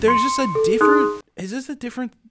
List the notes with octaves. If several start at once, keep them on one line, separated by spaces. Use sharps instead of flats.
C6 C#7
A4
D#4 G#4 C6 D#6 F#6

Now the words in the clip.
there's just a different is this a different